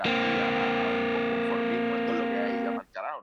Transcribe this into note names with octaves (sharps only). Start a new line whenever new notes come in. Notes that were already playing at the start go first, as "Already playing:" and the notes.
A#3 C4